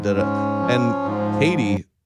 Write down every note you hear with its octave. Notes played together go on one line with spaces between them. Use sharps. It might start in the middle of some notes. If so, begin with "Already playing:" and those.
Already playing: G#2
C#4
F3
G#2
G#2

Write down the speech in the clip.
Da, da. And Katie,